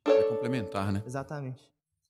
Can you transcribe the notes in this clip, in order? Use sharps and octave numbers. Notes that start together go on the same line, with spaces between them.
D4 A4 C#5